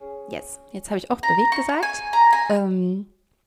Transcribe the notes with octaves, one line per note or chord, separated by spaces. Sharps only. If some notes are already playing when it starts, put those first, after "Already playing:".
Already playing: C#4 G#4
A#5
C#6
G#5
A#5
G#5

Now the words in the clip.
Yes, jetzt habe ich auch bewegt gesagt. Ähm,